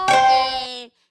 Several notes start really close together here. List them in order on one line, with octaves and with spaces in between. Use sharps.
G5 C#5 C5